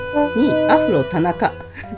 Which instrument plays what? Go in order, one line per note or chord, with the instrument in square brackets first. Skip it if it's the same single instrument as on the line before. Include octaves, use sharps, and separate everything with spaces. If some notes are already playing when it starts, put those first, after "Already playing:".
Already playing: [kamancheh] B4
[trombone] D4
D#4